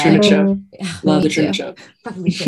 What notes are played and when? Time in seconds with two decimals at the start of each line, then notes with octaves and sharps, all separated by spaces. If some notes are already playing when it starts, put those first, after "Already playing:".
0.09 G3
0.19 G#3
0.28 G3
1.06 F#3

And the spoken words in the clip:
Truman Show. Love the Truman Show.